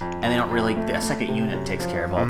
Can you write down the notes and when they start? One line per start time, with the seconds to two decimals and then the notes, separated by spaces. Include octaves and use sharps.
0.01 F2
0.26 F2
0.51 F2
0.77 A3
1.02 A3
1.28 C3
1.54 F#2
1.79 F3